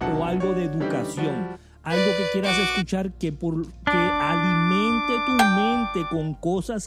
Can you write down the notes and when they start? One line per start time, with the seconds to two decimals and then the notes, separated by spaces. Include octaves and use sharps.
0.01 C2 G2 B2 F#3 F#5 A5
0.40 D4 F#4 C#5
0.80 D3 E3 G3 C#4 D#4 G4
1.17 F3 G3 F#4
1.90 B4 D5
2.44 F#4 D6
3.87 D4 D6
5.39 G5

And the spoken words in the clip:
o algo de educación. Algo que quieras escuchar que, por, que alimente tu mente con cosas